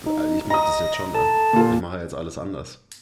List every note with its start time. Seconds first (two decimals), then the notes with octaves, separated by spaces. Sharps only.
0.06 D#4
0.50 D#5 A#5 D#6 A#6
1.15 A4 A5
1.53 A#2 F4